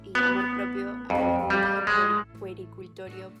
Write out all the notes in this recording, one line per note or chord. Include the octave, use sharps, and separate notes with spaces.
B3
F2
G3
G#3